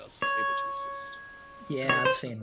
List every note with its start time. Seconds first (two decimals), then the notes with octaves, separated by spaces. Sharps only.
0.22 C#5
1.89 C#5
2.05 C5